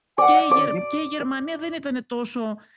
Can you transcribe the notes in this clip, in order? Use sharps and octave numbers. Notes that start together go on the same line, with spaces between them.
D5 F#5 G#5
D5